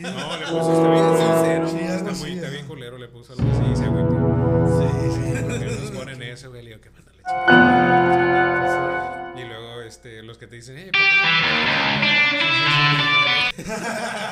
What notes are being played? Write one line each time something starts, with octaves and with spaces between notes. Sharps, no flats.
F#2 A#2 E3
A#1 E2 C#3 E3
F3 F#5
F1 B3 F4 F#6
G4
E3
D#2
C#2
D4
E4
D3
D5
B3